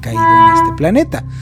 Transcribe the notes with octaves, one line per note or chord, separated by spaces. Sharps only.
E4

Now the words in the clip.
caído en este planeta.